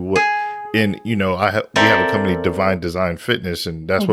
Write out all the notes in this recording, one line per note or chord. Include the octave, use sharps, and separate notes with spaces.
G#4
C4 A4 A#4 D5 E5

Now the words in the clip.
What, and you know, I have we have a company, Divine Design Fitness, and that's mm-hmm,